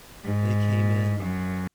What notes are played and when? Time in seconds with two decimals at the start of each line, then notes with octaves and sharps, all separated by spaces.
0.25 G#2
1.21 F#2